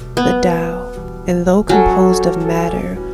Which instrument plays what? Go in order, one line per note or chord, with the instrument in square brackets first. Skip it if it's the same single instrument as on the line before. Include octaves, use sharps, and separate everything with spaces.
[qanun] B3
[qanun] F#3 [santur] C#4 F#4 A4